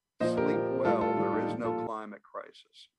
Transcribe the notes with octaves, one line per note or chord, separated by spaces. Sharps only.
A#2 F3 C5 D#5
G4 A#4
A#2 F3
A2 G3 F4 A4
F4 A4
A2 G3 F4
D#4 G4
A#2 F3
F4 A4